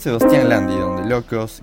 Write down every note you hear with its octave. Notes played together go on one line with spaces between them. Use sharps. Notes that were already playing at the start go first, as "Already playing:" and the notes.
C4 D#4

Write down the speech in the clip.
Sebastián Landi donde locos,